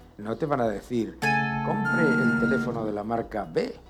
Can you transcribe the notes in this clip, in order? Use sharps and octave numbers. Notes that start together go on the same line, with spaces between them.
C#3 A3 A4 F#5 G#5
D#3 F#3 A#3 F6